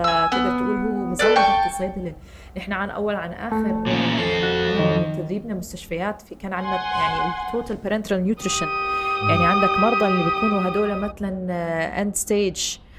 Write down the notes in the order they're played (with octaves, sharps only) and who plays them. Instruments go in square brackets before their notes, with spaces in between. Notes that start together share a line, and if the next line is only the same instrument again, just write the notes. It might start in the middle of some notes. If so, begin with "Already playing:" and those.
[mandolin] G#5 E6
B3
A4 B4 D5
G5 A5 C#6
[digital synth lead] A3
[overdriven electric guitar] A#2 C#4
[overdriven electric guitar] F2 A4 [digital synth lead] C7
[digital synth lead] F#4
D#3
[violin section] F#5 G#5 C6
[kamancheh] G4 D#6